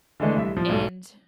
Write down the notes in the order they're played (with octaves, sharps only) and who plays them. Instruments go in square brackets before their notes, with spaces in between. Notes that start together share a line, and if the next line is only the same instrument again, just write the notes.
[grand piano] D3 E3 G#3 A3
C2 E5
F3
B1 G#2 A4